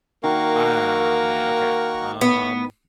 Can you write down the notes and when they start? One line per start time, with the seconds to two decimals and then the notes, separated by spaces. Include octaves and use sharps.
0.24 D#3 A#3 F#4 A#4 C#6
2.21 B3